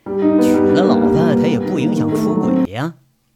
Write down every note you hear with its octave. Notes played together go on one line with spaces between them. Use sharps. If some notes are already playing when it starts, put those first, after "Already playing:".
G3
D#4
B3
G3
D4
A#3
G3
A#2
B3
G3
D#3
A#3
D#3
A3
F#3
C4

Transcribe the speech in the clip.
娶了老婆，他也不影响出轨呀。